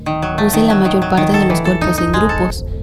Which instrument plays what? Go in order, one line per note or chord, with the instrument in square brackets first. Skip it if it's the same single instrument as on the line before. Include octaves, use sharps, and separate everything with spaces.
[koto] D#3
F#3
A3
D#3
F#3
D#3
F#3
D#3
A4
E3
A4
D#4
D#4
G#3
A4